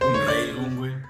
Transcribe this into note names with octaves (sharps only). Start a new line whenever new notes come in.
C5
C#5
D5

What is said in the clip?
Un Raygun, güey.